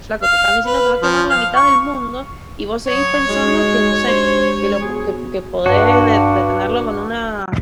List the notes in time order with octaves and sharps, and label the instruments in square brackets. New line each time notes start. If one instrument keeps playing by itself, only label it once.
[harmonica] F5
B4
F3
F5
C#6
[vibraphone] F#3 D#6 [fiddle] C#5
[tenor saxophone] G#3 [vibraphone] D#4 F#4 D#6
[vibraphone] G#3 D4 G4 [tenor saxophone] C5
[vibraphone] B3 F#4 [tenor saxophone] G#4
[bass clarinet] G2 [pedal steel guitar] D4 F#4